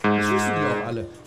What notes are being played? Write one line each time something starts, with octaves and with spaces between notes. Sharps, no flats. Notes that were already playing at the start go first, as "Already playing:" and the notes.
G#2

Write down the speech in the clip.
Das wissen die auch alle.